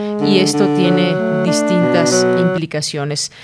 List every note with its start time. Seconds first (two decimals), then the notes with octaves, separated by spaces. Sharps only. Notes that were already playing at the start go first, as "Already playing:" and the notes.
Already playing: G#3
0.19 D3
0.51 D3
0.83 F#3
1.15 A3
1.47 D4
1.81 B2
2.12 F#3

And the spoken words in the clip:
y esto tiene distintas implicaciones.